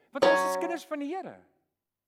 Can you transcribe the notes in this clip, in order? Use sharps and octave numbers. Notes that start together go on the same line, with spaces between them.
F#3 C#4 C#5